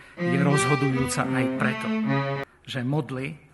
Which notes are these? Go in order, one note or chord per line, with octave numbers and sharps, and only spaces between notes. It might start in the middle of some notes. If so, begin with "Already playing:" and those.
F3
G4
B3
C3
A3
C#3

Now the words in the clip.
je rozhodujúca aj preto, že modly